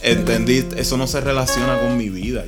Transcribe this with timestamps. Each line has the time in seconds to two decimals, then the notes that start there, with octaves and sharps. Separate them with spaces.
0.11 F3
1.48 C#4 C#5